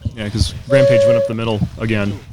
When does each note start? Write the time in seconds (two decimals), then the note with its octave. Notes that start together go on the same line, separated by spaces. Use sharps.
0.70 C#5